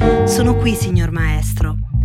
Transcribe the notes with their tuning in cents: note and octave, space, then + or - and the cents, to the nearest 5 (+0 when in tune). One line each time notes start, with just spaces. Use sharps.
D#3 +0 A#3 -35 F#4 +20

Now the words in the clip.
Sono qui, signor maestro.